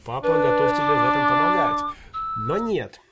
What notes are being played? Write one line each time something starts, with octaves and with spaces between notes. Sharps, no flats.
D4 B4
D6
E6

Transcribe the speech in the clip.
Папа готов тебе в этом помогать. Но нет.